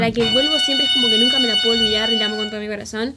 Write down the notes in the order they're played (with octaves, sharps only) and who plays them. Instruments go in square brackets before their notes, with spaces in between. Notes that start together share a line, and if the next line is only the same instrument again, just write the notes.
[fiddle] F#5 F#6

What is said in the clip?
la que vuelvo siempre es como que nunca me la puedo olvidar y la amo con todo mi corazón,